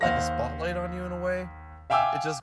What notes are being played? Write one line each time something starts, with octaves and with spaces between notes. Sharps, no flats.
D#2 C5 F5 F#5 A#6
E5 F5 G5 G#5 D6 E6